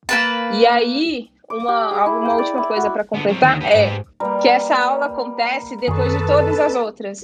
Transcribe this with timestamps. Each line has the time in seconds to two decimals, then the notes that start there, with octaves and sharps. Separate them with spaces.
0.09 A#3 B4 A5
1.50 D6
1.68 G4
1.91 G#4
2.06 E4
2.25 G5
2.38 D5
2.58 E4
2.77 F#4
3.14 D3 B3
3.29 F#3 C4
3.43 D#2 D3 D#3
3.61 G4 B4
3.74 G#2
4.20 G3 A#3 B4 A#5
5.88 F#2 D#3 G#4 A4 B4 A5 C#6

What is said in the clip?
E aí, uma, alguma última coisa para completar é que essa aula acontece depois de todas as outras.